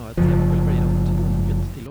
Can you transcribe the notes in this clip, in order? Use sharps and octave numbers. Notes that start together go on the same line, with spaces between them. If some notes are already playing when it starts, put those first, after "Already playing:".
F#1 F3